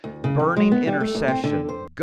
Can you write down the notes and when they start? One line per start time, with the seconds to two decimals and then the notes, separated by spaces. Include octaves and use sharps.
0.04 D2
0.24 C#3
0.39 F2
0.57 G#3
0.72 B3
0.87 G3
1.00 A3
1.15 F#2
1.28 C4
1.44 D3
1.69 C5